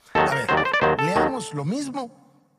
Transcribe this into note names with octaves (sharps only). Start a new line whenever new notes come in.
D#2 D#3 F#3 A4
A#4
D#2 D#3 F#3 C5
D5
C5
D5
D#2 D#3 F#3 C5
A4
D#2 D#3 F#3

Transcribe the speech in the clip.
A ver, leamos lo mismo.